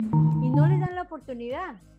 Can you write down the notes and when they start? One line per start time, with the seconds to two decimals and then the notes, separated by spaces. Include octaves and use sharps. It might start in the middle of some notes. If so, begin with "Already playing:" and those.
Already playing: A3
0.13 D#3
0.54 D3